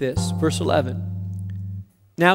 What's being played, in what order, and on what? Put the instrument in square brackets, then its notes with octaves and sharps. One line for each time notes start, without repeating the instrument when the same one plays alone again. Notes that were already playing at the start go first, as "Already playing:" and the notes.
[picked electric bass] G2 F3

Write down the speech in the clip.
this, verse 11. Now